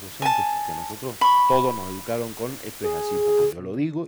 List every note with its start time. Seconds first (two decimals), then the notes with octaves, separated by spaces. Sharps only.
0.22 G#5 A5
1.21 B5 C#6
2.84 G#4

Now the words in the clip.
docentes, porque a nosotros todos nos educaron con esto es así, porque yo lo digo